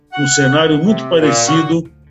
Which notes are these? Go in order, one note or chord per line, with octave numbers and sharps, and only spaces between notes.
F#5
C3
A#2
F#4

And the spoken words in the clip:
um cenário muito parecido